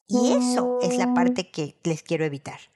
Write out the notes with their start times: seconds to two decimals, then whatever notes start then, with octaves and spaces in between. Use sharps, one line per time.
0.13 B3